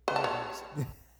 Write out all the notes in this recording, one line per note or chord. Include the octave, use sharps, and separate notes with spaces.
B4
A5
C#5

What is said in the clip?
bear hugs.